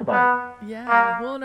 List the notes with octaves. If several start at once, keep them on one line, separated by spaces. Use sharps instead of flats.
B3
A#3